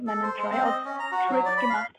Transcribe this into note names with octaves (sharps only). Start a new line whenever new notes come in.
A4
C5
G#3
C4
D#5
C#4
A#5
F#4
F#3
D5
B5
F5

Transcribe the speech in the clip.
meinen Tryout-Trip gemacht